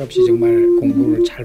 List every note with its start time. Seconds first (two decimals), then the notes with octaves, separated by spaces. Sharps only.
0.16 F#4
0.28 F4
0.39 F4
0.83 C#4
0.94 C#4
1.05 D#4
1.17 F4